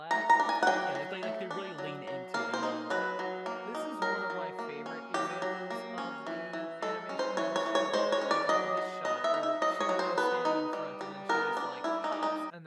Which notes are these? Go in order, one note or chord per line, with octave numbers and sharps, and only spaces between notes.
A3 A#5
A#5
D4
G#5
F#5
F#3 G5
F#3
A3
D4
F#3
F#3
A#3 F5
C5
D#4
F#3 B4
F#3
A#3
D#4
F#3 A#4
F#3
A#3
C#4
F#3 G4
F#3
A#3
C#4
E3
E3
G#3 A4
C#4
C5
E3 C#5
C#5
E3
C#5
G#3 C5
C#5
C#4
D5
F#3 D#5
F#3
B3 D#5
E5
D#4
E5
F#3 D#5
C#5
F#3
C5
B3 B4
D#4
G3
G3
B3 A#4
D4
G3 E4
D#4
G3
D#4